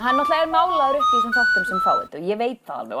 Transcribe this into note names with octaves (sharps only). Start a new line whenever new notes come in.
D6
F#5
C#6
D#6
F#6
E6